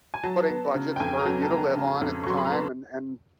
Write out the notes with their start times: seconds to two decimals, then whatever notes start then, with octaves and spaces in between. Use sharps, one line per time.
0.14 G#5
0.24 F#3 A5
0.50 B3
0.75 C#3
0.96 G5
1.00 F2 G#5
1.19 A#5
1.25 F#3 A5
1.42 A5
1.50 B3 A#5
1.76 C#3
2.01 F2
2.24 C#6
2.27 F#3 C6
2.38 B5
2.45 A#5
2.52 B3 A5